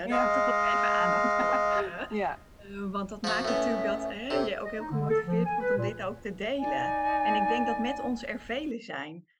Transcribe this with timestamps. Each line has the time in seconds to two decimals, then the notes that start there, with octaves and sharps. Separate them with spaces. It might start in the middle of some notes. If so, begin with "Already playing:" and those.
0.11 G#3 D#5 F5
3.24 F3 F#4
3.45 A2 B3 C#4 E5
4.31 C3 G4 A4 C#5
4.65 D#5
4.80 D#4
4.92 D3
5.09 A4
5.26 F3
5.46 G#5
5.59 B4
5.76 A#2
6.60 D#4 D5 G#5